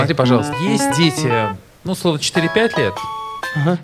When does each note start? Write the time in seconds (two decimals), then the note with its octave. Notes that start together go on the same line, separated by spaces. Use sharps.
0.24 B2
0.38 D3
0.53 B4
0.67 C#3
0.79 C#4
0.92 B4
1.03 F#4
1.17 D#3
1.30 A4
2.35 C#4 E4 G#6
2.73 D#5 B5
2.96 A4 C#6
3.43 C5 A6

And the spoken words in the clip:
Смотри, пожалуйста. Есть дети, ну, словно 4-5 лет, Ага.